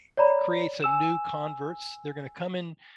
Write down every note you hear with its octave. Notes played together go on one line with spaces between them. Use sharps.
C#5 D5 A#5 B5
G#5 E6 E7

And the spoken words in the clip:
create some new converts. They're gonna come in